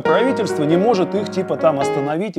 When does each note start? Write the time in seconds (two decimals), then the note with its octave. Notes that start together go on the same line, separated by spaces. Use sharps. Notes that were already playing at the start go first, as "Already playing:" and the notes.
0.05 F#3 A#4
0.28 G#2
0.49 F#4
0.71 C#4
0.93 F#3
1.15 G#2
1.37 F#4
1.59 C#4
1.81 D#3 G#4